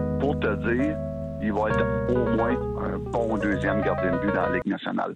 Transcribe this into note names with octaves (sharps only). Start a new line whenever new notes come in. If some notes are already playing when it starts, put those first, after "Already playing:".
Already playing: E2 D#3 G#3 B3 B4 D#5
C#5 E5
C#2 B2 G3 A#3 A#4 C#5
G#4 B4
A#4 C#5
A#4 C#5
G#4 B4
G#4
G4
G#4
B4 D#5
A#4 C#5
E2 C#3 G3 B4 D#5
C#5 E5
D#5 G5
C#5 E5
B4 D#5
A#4 C#5
B4 D#5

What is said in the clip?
pour te dire il va être au moins un bon deuxième gardien de but dans la Ligue nationale.